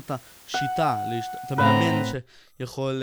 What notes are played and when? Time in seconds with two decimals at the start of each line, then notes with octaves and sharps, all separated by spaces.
0.54 F#5
1.58 A2 C4 B4 A#5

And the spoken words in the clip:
את השיטה. את המאמן שיכול